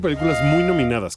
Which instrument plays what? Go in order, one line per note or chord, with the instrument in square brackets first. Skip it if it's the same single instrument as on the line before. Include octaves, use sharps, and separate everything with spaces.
[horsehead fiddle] D#5 F5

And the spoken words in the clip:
películas muy nominadas,